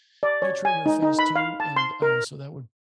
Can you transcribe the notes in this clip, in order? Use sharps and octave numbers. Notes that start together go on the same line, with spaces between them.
D5
C#5
G#5
D#4
D#4
B5
F5
A5
C6
A#4